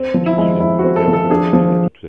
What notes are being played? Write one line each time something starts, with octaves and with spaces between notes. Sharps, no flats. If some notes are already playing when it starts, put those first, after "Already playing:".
Already playing: C4
F3
E4
G#3
E4
C4 F#4
A4
F3
A4
D4 G#4
F3